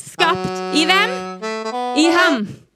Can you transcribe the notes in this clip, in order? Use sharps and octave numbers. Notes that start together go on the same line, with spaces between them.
E3
F#3
A3
A3
B3
D4 F#4
E4 G4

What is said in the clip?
skapt. I hvem? I ham